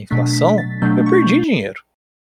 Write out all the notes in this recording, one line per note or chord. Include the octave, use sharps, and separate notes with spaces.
B2 F#3 A3 D4 B6
B6
A6
B2 F#3 A3 D4 G6
C#6